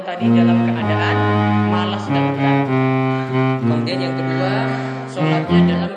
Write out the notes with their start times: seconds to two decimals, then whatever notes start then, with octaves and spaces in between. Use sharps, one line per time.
0.21 A#2 A#3
0.83 G#2 G#3
2.07 C#3
2.38 C#3
2.69 C3
3.31 C3
3.62 A#2
3.93 C3
5.17 D#3
5.47 F2 F3